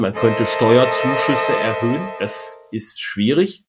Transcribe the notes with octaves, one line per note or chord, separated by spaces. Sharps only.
A4 A#4 C5 D#5 E5 A5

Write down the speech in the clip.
Man könnte Steuerzuschüsse erhöhen. Das ist schwierig.